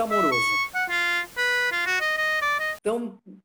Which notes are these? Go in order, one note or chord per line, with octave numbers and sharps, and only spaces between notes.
E5
C#6
F#5
F4
B4
F4
F#4
D#5
D#5
D5
D#5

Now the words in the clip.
amoroso. Então,